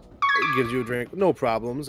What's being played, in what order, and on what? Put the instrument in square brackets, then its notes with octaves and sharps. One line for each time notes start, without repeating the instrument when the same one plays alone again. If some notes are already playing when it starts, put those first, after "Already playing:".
[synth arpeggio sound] C#6
G#6
B6
D6